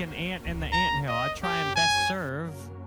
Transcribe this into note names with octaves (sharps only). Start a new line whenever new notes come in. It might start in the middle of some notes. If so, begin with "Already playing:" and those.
A#5
D#5
G4
G#5